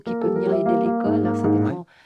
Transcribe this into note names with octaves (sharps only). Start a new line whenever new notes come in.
A#3 A#4
G3 A4
A#4
G3
E5
A#3 F5
A#3
G#2
A#3
G#2